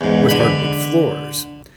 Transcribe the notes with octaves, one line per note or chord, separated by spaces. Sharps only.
E2 G#2
D3 B5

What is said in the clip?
with hardwood floors.